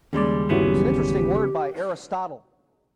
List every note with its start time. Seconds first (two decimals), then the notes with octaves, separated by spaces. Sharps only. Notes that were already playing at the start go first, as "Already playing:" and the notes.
0.13 D#2 C#3 G3 G#3 D5
0.49 G1 C#3 E3 F#3 B3 C#4 G4